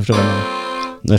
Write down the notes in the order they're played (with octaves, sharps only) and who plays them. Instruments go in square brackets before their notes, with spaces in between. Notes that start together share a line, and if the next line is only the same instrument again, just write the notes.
[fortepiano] G3 A#3 [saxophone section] C4 [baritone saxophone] F4 [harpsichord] A4 C#5 D6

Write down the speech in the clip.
förstår vad jag menar? När